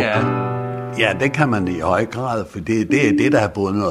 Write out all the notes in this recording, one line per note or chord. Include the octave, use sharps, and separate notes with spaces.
B2 G3 D4 D#6 E6 D#7
D4